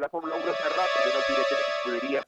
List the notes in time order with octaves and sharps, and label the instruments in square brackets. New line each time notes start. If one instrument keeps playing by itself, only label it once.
[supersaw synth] C#5 D5 E5 D#6 G#6 A6